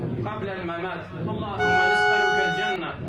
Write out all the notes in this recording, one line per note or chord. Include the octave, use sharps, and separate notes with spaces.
G#4 F#5